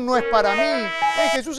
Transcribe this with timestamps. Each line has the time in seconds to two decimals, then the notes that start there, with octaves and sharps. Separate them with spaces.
0.14 C#4 A#4
0.44 D#4
0.58 E5
0.73 E4
1.02 G#5
1.18 E5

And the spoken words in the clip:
no es para mí, eh, Jesús